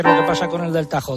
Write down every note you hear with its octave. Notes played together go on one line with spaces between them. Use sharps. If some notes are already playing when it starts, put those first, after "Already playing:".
D4 B4 C5 G5 A5 A#5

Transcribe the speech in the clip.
es lo que pasa con el del Tajo.